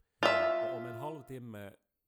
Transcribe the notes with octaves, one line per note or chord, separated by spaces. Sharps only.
F4 E5